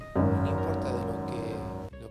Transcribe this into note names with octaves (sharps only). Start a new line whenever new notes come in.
G#1 F#2